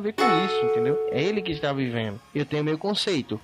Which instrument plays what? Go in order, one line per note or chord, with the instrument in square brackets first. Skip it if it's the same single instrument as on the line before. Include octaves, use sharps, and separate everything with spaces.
[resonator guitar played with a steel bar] F#4 G#4 A4 F#5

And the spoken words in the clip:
ver com isso, entendeu? É ele que está vivendo. Eu tenho meu conceito.